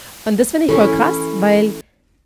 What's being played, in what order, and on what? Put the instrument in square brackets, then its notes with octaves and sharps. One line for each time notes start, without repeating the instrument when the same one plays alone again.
[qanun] E3 C#4 E4 [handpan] A4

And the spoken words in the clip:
Und das finde ich voll krass, weil